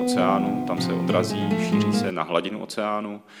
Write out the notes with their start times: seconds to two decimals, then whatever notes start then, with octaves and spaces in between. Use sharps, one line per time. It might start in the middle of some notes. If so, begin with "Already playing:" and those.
Already playing: B3
0.14 C3 F3
0.46 D2
0.77 C3 F3
1.09 G#2 A3
1.30 G#3
1.41 F3
1.51 A3
1.71 G#2 G#3
1.93 A#3